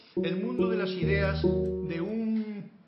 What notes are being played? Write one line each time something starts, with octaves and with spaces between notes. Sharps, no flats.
F#3
F#3
D#2
F#3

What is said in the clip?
el mundo de las ideas de un,